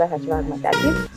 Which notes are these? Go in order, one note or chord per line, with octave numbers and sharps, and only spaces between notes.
C#3
B1 A#4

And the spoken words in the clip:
narrativo argumentativo,